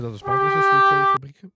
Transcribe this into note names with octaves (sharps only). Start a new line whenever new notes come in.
G4